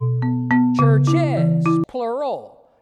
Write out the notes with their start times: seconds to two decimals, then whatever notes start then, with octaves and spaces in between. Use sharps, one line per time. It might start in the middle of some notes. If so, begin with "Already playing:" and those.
Already playing: B2
0.22 B3
0.51 B3
0.79 C#3
1.07 E4
1.37 E3
1.66 E4